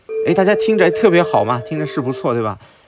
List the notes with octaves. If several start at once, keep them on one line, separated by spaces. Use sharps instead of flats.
A4
F#5
A4
A4
D#5
D#5
D#5
D#5
G4
D#5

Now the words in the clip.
哎，大家听着特别好嘛，听着是不错，对吧？